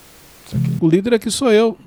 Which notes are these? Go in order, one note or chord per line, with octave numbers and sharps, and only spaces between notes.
C3 E3 G#3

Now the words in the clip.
O líder aqui sou eu.